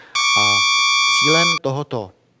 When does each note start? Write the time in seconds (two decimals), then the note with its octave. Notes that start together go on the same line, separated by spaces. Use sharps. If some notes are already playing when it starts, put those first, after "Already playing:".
0.15 C#6 D6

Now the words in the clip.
A cílem tohoto